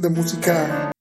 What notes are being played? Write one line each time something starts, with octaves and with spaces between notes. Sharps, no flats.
E3 A3 A#3
D3 F3 C#4
D4 D#4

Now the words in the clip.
de música